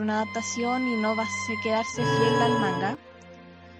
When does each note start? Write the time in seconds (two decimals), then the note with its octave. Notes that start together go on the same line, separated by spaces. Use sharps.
0.22 C6
1.96 B2 D3 C#4 A4 B5 G#6